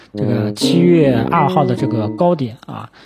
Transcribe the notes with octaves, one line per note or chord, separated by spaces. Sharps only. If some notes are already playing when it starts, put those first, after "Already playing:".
G#2
C#3 C4 D4 A#4
C2
F#3 B6
A2 D#4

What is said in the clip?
这个七月二号的这个高点啊！